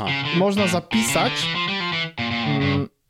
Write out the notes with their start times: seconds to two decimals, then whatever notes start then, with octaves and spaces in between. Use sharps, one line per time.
0.08 C#3
0.25 D3
0.58 A2
0.92 A#2
1.09 C#3
1.26 D3
1.43 E3
1.55 F3
1.68 G3
1.80 F3
1.93 E3
2.19 A#2
2.31 A#2
2.43 A2
2.61 G2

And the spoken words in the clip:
Aha. można zapisać, mm,